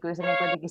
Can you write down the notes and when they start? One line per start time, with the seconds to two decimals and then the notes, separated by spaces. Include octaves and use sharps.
0.25 C#5 F5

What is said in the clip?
kyllä se niin kuin jotenkin